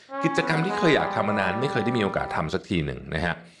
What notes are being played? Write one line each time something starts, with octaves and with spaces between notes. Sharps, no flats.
C#4
B3
G#3
G3
G3
G3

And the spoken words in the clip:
กิจกรรมที่เคยอยากทำมานานไม่เคยได้มีโอกาสทำสักทีหนึ่งนะฮะ